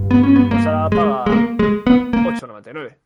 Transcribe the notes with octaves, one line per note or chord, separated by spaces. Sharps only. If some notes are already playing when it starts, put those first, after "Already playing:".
Already playing: G2
B3
C#4
B3
A#3
G#3
G#3
A#3
G#3
B3
A#3